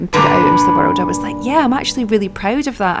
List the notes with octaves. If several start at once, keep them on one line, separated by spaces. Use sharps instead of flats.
G2 A#2 D3 D4 B4 A#5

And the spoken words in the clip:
and put it out into the world, I was like, yeah, I'm actually really proud of that.